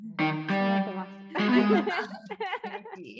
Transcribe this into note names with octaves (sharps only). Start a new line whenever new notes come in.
D#3
G3
G#3
B3
G#3